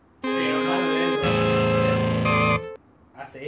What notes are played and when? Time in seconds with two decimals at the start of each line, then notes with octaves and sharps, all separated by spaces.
0.24 C4 G#4 G#5
1.23 E2 A2 C5 E6
2.25 A4 D5 C6 D#6